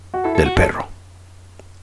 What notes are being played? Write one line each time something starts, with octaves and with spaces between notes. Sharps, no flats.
F#4
E4 A4
A4
F#4
A4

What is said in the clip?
del perro.